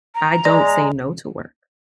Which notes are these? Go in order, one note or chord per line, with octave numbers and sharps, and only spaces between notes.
A#5
G#3 D5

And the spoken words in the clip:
I don't say no to work.